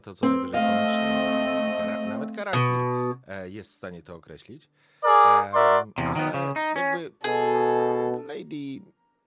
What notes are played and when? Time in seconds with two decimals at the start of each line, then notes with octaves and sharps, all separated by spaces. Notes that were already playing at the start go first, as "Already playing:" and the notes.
0.23 C4
0.54 A3 C4 D#5 F5
2.53 B2
5.03 G#4 A#4 D5
5.53 F#4 A#4 D5 E5 C6
5.98 E2 C3
6.16 D#3 B3
6.34 C#3
6.56 D#4
6.76 C#4
7.24 B2 G#4 A4